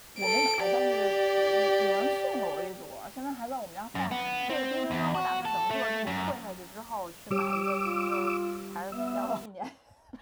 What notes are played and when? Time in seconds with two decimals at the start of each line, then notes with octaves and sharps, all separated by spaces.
0.19 A4 D7
0.62 G4 D5
3.95 F#2
4.11 B3
4.50 C4
4.91 E2
5.15 F#4
5.45 A4
5.70 A3
6.07 F#2
7.31 G3 G4 C#5 D6 E6
7.84 F4
8.92 B3 E5